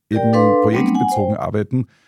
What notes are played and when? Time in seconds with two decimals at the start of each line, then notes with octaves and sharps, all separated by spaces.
0.12 G4 A#4 D5 G5
0.33 D4 A4 B4 F5 C6 D6
0.73 F#3 G3 A3 B3 C4 D4
0.95 F#5 G#5
1.12 C5 G5